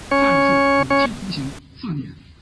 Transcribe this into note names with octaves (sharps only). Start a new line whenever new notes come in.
C#4 C#5
C#4 C#5